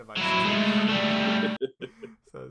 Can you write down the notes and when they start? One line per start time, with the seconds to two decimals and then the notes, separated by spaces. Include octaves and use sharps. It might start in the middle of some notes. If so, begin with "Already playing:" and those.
0.17 F#3 E4
0.45 G#3 A3
0.88 G3 A3